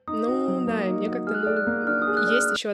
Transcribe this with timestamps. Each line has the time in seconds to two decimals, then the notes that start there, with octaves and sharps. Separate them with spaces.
0.08 D#4 D#6
0.28 F#4
0.48 F#3
0.67 A#3
0.87 D#4
1.07 F#4
1.27 G#4 F6
1.34 F#6
1.43 D5 F6
1.57 F#6
1.67 A#3
1.87 D4 F6
2.02 D#6
2.07 G#4
2.17 F#6
2.27 D5 F6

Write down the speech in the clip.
Ну да, и мне как-то, ну, есть еще